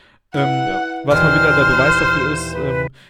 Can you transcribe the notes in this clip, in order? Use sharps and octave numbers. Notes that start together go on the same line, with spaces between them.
E4 B4 F#5
D#2 A#2 E3 C5 F6
B4